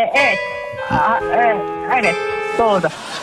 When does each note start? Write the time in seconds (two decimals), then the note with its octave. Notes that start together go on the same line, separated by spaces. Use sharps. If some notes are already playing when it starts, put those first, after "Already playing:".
0.16 B4 C#5 D5
0.78 C5
1.20 E3 G#4
2.03 A4 C5 D6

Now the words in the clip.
evet. Aa, e, evet. Doğru.